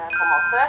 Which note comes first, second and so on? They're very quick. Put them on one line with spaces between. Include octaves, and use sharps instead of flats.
D#7 G6 F6